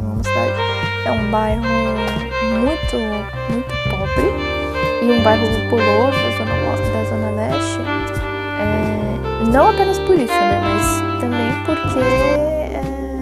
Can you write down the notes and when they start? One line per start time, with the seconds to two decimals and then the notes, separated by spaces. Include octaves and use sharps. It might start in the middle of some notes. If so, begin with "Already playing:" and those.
0.24 C5
0.57 A#4
1.62 C5
1.97 A#4
2.31 C5
2.66 D5
3.35 C5
3.69 D5
4.04 C5
4.38 D5
4.74 C5
5.08 D5
5.77 C5
6.12 D5
6.47 C5
7.51 E4
7.85 D4
8.20 D4
9.23 A4
9.59 G4
10.28 F4
10.63 E4
11.31 D4
11.66 E4
12.00 C5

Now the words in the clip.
não é uma cidade, é um bairro muito, muito pobre e um bairro populoso da zona, da zona leste. É, não apenas por isso, né? Mas também porque